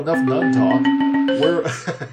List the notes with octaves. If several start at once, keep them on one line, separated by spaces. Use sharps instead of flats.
C4
G4
C4
C4
C#4
C#4
C#4
C#4
C5
C5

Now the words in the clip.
enough nun talk. Where